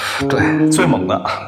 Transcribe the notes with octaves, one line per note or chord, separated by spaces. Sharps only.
C#3
D#3
D#3
E2
F#2